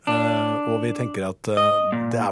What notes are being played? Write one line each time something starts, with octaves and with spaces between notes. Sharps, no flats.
D4
D#5
A#2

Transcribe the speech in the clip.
Uh, og vi tenker at det er